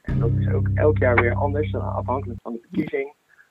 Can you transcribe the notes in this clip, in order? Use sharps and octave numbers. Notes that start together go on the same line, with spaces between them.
C2 G2